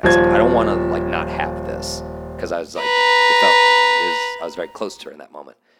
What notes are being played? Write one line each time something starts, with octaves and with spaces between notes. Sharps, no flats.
D#1 F3 G#6
B4 A#5